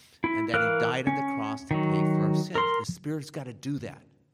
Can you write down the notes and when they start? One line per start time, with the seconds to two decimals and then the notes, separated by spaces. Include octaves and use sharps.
0.24 E4
0.54 E3 A#4 F5 F6 F#6
1.07 C#4
1.71 D#3 F#3
2.55 A#4 C6